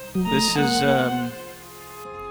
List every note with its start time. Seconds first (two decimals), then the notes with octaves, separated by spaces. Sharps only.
0.15 F#3
0.26 A3 A#5
0.58 A#3 F#5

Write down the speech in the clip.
this is um